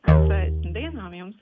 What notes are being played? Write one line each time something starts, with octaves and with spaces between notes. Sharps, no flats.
D#2